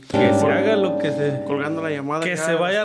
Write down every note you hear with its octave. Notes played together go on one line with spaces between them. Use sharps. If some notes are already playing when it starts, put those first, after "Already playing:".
G#2 G3 A#3 C#4 D4 G4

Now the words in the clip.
Que se haga lo que se... colgando la llamada. Que ya se vaya